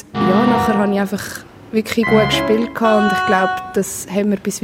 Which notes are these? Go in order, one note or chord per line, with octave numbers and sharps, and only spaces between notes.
G#2 C3 A#3 F#4
B4 F#5 A#5
C#2 C6 B6
C#4 E4
F#4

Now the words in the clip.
ja, nachher habe ich einfach wirklich gut gespielt und ich glaube, das haben wir bis